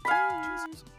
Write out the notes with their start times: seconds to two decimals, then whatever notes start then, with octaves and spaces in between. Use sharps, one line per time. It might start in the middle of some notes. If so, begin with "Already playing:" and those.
0.05 B5
0.08 F5
0.11 G#5